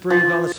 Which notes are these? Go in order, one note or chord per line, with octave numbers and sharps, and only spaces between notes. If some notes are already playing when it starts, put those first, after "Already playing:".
F3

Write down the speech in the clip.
breathe on us